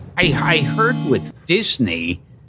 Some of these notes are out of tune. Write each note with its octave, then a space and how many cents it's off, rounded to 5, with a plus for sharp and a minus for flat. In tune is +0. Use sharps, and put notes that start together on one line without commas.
D#3 +0 A#3 -20 C#4 +40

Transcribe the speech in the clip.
I, I heard with Disney,